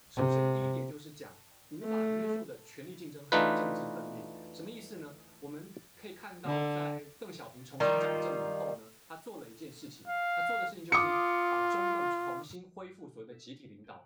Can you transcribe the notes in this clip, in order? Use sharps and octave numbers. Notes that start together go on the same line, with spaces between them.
C3
A3
E3 A3 D4 D#4 F4 B4
D3
D#3 G3 D#4 F4
F5
F4 D6 D#6 C#7